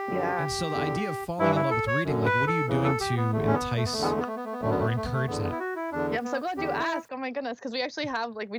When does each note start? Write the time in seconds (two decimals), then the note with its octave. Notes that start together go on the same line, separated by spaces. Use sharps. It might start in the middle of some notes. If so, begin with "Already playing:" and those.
Already playing: G4
0.08 F#2 D3
0.73 E2 D3
1.39 G2 E3 E4
1.55 E4
1.70 A4
1.87 C#5
2.04 F#2 D3
2.26 B4
2.47 A4
2.68 E2 C#3 E3
2.84 A4
3.00 G4
3.17 B3
3.32 E2 D3 A3
3.47 C#4
3.54 B3
3.76 A3
3.85 B3
3.93 A3
3.98 E2 D3 B3
4.10 A3
4.20 B3
4.27 A3
4.36 B3
4.45 A3
4.53 B3
4.61 F#2 D3 A3
4.71 B3
4.79 A3
4.87 B3
4.96 A3
5.04 B3
5.13 A3
5.27 E2 D3 B3
5.44 B3
5.51 E4
5.59 F#4
5.75 E4
5.92 E2 D3 D4
6.24 B3
6.57 E2 D3 G4
6.79 E4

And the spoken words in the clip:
yeah And so the idea of falling in love with reading, like, what are you doing to entice Oh. or, or encourage that? Yeah i'm so glad you asked oh my goodness because we actually have like we